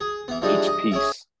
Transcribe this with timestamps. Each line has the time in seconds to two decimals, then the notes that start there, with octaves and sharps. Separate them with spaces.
0.01 G#4
0.28 E3 B3
0.42 E3 F3 G3 G#3 D4 D#4
0.67 D#5
0.91 C#4 G#4 E5